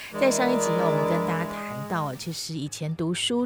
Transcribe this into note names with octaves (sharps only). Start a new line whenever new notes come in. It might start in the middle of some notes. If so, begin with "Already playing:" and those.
E3 G#3 D4 E4 A#4 D5